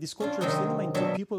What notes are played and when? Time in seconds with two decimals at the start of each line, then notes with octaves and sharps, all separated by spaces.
0.20 C#4 D4 F4
0.41 C3 D#3 F#3 G#3 C4 D#4
0.94 B2 F#3 D4 E5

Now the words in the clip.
this culture of cinema into people